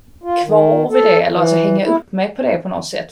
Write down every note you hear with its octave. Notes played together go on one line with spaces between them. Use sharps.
F4
D#3
A4
E3
E4